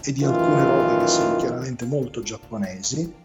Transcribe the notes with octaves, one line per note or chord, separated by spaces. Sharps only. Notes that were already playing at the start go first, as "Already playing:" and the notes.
A1 F#2 D#3 E3 F4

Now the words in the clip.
e di alcune robe che sono chiaramente molto giapponesi,